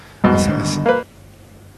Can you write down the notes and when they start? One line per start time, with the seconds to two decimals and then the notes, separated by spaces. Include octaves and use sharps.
0.24 F2 G#2 B2 G3
0.47 G1 D#3 D4
0.86 A#3 B4